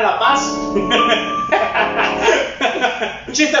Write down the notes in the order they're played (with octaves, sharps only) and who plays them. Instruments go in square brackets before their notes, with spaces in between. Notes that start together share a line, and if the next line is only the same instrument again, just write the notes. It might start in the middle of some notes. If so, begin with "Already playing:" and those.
[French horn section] G#2 F#3 A3 D4 [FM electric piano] C#6
[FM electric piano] D6
[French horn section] G#2 F3 G#3 C#4 F#4